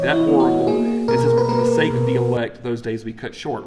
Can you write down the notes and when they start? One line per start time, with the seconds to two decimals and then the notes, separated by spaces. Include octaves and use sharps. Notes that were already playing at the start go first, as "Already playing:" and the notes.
Already playing: E3 B3 C#5 D#5
0.13 E4
0.27 B3
0.40 F#4
0.67 A#3 G#4
1.08 B2 A#4
1.38 B4
1.49 A#3 A#4
1.90 B2